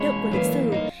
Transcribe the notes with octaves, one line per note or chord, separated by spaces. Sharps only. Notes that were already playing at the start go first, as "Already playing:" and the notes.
Already playing: E2 B2 G#3 C#4 E4 C#5
F#2 E3 A#3
A#3 D#4